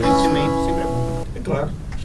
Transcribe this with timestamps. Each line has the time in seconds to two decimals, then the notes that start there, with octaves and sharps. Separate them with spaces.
0.02 E3 C#4 E4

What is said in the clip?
O conhecimento de sempre é bom. É claro.